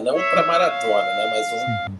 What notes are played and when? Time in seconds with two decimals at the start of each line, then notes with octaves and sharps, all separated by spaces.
0.14 C#5 E5
0.65 F5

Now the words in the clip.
Não para maratona, né? Mas um Sim.